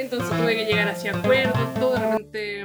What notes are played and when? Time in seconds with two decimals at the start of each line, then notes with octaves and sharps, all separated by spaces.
0.20 F3
0.31 E3
0.72 F3
1.13 F3
1.24 G#3
1.34 B3
1.45 A3
1.54 C3
1.76 A3
1.96 A3